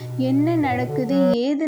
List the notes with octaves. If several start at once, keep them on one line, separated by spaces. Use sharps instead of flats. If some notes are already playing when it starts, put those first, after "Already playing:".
Already playing: B2
G2
A2
B2
D3
F#3